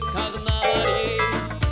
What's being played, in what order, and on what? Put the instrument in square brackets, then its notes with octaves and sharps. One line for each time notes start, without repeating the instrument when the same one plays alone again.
[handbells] D6
A4 C5 D5 D#5 G5 G#5
B4 C#5 D#6 B6
B5 D6 E6 G#6 B6 C7